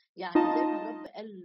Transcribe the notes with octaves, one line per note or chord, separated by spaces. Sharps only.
D#4 F4 D#5 A5